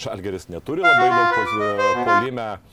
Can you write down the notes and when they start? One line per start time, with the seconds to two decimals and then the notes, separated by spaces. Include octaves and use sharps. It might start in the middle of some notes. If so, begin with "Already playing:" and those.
0.84 F5
0.98 F#4
1.10 F4
1.31 B4
1.46 D6
1.60 D#5
1.78 C5
1.93 B2
2.06 F4